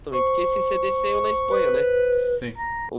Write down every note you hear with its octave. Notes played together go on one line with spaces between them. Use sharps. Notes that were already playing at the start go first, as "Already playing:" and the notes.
C5 C#6
B4
A#5